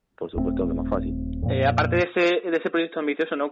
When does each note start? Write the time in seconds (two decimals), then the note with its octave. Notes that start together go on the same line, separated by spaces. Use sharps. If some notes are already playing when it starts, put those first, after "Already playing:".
0.36 D#1 G2 A3 C4
1.42 F2 A#2